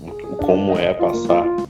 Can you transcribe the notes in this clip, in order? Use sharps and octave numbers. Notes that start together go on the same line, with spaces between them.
G#4
G#4
D4
D4
D#5
D#5
F4
A#3
F4
F4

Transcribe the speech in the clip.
o como é passar